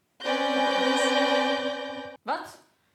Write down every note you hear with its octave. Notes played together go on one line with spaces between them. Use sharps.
C4 C#4 B4 D5 G6 A#6